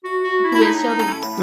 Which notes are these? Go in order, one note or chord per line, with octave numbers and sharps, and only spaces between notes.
F#4
F#4
E4
E4
D#4
D#4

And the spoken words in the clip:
vous pouvez être fiers de vous.